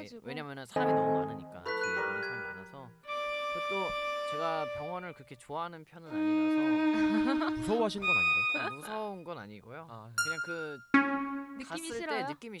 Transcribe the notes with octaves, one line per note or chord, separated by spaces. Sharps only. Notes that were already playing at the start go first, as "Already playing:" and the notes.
D#3 C4 A4 C5 D#5 G#5
A3 E4 B4 B5 F#6 B6
F#6 D#7
G3 A#4 F5
G#6
D5 D6
D#4
D#6
F6
C#4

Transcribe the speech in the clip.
해주고. 왜냐면은 사람이 너무 많으니까 음, 뒤에 밀린 사람이 많아서 음. 그또 제가 병원을 그렇게 좋아하는 편은 아니라서 무서워하시는 건 아닌가요? 무서운 건 아니고요. 아, 그냥 그 느낌이 갔을 싫어요. 때 느낌이